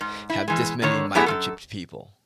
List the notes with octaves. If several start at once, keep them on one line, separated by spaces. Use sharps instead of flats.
G#2
E4
B2 E3 G#3
D3 D#3 C#5
F#3 A3 B3 E4 G4 G#4
F#2 F3 A4